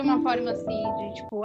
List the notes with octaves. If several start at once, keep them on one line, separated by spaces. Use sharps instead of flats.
D4
E4
B4
D5
E5
A5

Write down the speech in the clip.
uma forma assim, de tipo,